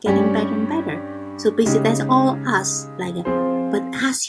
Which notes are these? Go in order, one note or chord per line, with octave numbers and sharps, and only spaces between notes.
G2 G3 C#4 G4
C#3 G#3 D#4 G4
F3 C4 F4 G#4 C5